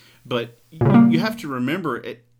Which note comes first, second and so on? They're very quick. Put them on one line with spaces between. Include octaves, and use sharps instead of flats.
A#2 C#3 G3 A#3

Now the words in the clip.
But you, you have to remember, it,